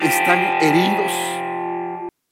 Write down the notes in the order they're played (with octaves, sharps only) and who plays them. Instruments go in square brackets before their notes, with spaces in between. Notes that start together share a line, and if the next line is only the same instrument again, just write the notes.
[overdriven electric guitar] F3 G4